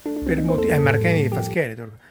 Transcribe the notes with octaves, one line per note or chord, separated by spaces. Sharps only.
A3 D4
D4
C2 C4
A#3 D#4
C5
F2 A4
A#3 A4
A2
G3
A#3
F3 G4